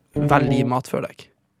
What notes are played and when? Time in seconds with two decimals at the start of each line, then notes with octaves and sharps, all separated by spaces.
0.16 D3
0.31 D3
0.47 C#3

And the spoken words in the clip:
velge mat før deg.